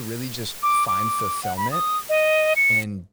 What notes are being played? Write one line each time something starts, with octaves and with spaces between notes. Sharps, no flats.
D6
D6
F#5
B5
D#6
D#5
C#7